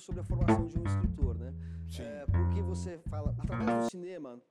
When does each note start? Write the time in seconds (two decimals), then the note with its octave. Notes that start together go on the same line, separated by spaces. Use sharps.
0.11 G2
0.30 A#2
0.41 G2
0.48 A2
0.58 A2
0.76 A2
0.85 G2
1.04 F2
1.22 E2
2.28 G2
2.34 F2
3.06 G2
3.25 A#2
3.44 C3
3.52 A#2
3.60 A2
3.67 A#2